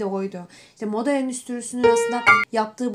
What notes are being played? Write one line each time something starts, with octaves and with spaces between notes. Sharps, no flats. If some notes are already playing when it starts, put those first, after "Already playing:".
A#4
D6 F6 C7 C#7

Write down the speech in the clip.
de oydu. İşte moda endüstrisinin aslında yaptığı